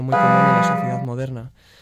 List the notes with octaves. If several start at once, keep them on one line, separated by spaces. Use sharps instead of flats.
F3 G3 G#4 B4 F5